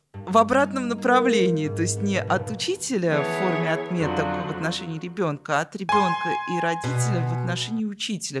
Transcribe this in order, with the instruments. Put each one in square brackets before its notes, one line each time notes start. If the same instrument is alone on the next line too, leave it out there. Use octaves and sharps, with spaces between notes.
[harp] G2
D#4
A#3
C4
G#2
B3
B2
F1
[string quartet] E3 B3 G#4 A4 C#5
F2 D3 F3 F#3
[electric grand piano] G#5 C6
[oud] B2